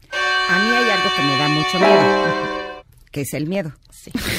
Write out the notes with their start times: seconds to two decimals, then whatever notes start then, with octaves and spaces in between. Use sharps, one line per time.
0.13 F#4 D5 G6
1.80 G3 D#4 C5 E5 G#5